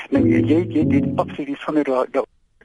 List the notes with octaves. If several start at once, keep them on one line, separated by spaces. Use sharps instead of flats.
B1 A2 F#3 B3 E4
G1 F#2 C#3 F#3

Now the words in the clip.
Nou jy jy dit absoluut sonder daai